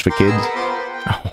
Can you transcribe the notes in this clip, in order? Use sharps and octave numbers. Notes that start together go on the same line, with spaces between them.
A#4 G5 C6 D6
B3 G#4 D#5 E6
A#4 B4 F#5
B3 F4 C5 C6 D6
B4 G5
G5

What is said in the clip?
for Kids. Oh